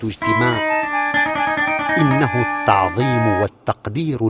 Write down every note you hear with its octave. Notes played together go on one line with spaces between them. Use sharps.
E4 C6
B5
D#4
A5
D4
G#5
D4 G#5
D#4
D4 G#5
D#4
D4 G5
D#4
D4
D#4 G#5
D4
D#4
D4
D#4 G#5